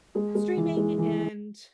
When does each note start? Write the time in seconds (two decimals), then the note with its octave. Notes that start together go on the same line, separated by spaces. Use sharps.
0.15 G#3 G#4
0.35 G#3
0.57 E3
0.77 G#3
0.98 E3